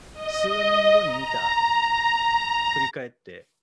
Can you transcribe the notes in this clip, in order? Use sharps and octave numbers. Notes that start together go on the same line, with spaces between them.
D#5
A#5